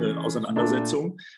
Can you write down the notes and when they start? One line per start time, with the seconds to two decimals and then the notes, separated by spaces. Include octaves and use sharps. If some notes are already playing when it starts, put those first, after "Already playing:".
Already playing: C#3 E3
0.56 A#2 A3 D4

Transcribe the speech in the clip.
Auseinandersetzung.